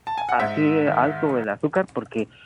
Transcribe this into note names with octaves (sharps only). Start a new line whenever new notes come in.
A5
G#5
F#5
G#2 E5
D#3